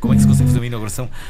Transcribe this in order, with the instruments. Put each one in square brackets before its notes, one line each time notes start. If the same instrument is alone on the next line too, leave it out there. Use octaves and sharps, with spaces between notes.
[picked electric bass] A#3
G#1 F#2 C#3 G#3
B3